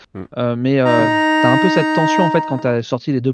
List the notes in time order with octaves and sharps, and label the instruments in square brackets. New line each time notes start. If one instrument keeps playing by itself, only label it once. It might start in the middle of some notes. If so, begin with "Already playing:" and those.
[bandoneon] D#4 A#5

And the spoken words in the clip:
Mmh. mais tu as un peu cette tension en fait quand tu as sorti les deux